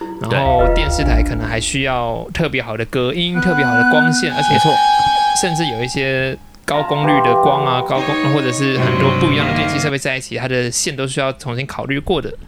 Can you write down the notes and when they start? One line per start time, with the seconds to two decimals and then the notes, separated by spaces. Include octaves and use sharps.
0.01 E4
0.45 D2 F5 G5
0.59 E1 F4 B4 D#5
0.87 D2
1.02 A1 D4 G#5
3.35 B3 F#6
4.32 G5 G#5
6.74 F4 A5 A#5
7.03 E3 G4 C6
7.46 F#5 D6
7.94 D#4 C#5
8.75 G2 C3 F#3
9.35 D#3 A#3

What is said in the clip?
然后电视台可能还需要特别好的隔音、特别好的光线，而且没错，甚至有一些高功率的光啊、高功或者是很多不一样的电器设备在一起，它的线都需要重新考虑过的。